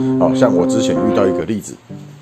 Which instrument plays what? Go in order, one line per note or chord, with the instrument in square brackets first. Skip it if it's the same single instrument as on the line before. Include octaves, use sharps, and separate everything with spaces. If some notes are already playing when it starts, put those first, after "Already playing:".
Already playing: [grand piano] C3
C4
C4
F4